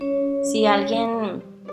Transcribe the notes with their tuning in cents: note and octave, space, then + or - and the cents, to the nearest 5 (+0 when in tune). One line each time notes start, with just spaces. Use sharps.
C#4 +20 C#5 +0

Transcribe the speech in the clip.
Si alguien